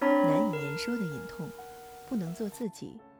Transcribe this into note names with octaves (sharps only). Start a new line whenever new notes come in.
C4 D4 C#5 A#5 B5
A#4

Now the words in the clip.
难以言说的隐痛。不能做自己，